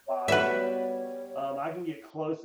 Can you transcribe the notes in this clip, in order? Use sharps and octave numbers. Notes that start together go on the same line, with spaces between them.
C#5
G3 B3 F#4 B4 E5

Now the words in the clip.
bottom. Um, I can get close